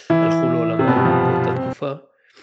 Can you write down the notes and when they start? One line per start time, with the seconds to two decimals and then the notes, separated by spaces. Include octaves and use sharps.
0.10 E3 E4
0.79 C3 C4
0.88 B2 B3
0.96 G2 G3
1.05 F3
1.55 C4